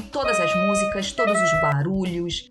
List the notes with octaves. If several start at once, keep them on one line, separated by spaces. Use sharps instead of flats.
D#5
E5
D#5
E5